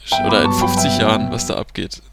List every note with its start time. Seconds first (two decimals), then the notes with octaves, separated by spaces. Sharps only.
0.11 G2 F#3 B3 E5 G5
0.29 B5 D6
0.45 A5 C#6
0.61 G5 B5
0.77 E5 G5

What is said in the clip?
Oder in 50 Jahren, was da abgeht.